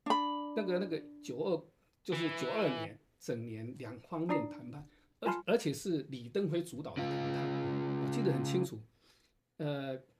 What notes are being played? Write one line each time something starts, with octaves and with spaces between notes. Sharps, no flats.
D4 B5
E3
D4 D#4 D5 A#5 D#6 C7
F4 G#5 A5 B5 C6 F6
C#3 F4